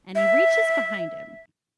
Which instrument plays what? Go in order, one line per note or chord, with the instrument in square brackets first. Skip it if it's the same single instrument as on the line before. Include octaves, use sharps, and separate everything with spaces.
[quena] E5